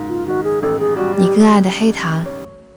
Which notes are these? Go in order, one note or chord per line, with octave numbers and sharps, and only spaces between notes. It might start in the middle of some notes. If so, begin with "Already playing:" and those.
Already playing: G#2
F4
D#3 F#4
G#4
A1 A4
G#4
G3 F#4
G4